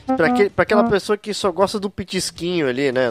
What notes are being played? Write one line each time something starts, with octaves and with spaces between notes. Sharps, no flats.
C4
B3
A#3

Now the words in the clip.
pra, que- pra aquela pessoa que só gosta do pitisquinho ali, né?